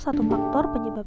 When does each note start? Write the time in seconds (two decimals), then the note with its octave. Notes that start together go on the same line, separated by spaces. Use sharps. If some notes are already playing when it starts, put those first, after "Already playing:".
0.13 D4
0.22 A3
0.31 G4